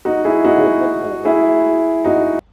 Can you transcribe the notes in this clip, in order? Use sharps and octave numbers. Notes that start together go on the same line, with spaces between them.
D#4 F#4
E4 G#4
D#4 F#4
E4 G#4
D#4 F#4